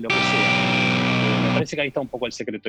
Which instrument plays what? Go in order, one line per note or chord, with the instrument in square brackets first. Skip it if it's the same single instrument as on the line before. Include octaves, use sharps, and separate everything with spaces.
[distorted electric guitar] B1 G4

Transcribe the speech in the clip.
lo que sea. Eh, me parece que ahí está un poco el secreto